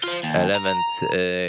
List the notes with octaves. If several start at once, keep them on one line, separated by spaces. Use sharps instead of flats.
F4 C5
D#2
A#5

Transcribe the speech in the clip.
element.